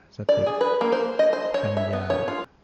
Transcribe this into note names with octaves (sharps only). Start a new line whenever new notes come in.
D5
G#4
B4
A#3
C5
D#5
C5
C#5
E5
B3
C#5
F4